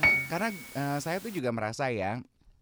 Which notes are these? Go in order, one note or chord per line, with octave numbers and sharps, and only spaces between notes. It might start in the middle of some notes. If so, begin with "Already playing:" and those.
C#7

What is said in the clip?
karena eh, saya tuh juga merasa ya,